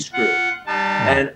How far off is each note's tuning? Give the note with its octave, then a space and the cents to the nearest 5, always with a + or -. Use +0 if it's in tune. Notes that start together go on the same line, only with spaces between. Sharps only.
F4 -5 F#5 +0
G3 +0 D#4 -40 A5 -5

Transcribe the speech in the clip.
screwed. Hmm. And